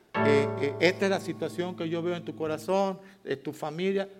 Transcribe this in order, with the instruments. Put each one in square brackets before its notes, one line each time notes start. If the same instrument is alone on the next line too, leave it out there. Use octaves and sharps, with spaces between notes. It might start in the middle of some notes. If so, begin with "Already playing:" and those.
[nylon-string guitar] A2 E5 [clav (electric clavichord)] G3 A4 C#5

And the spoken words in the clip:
eh, eh, esta es la situación que yo veo en tu corazón, en tu familia,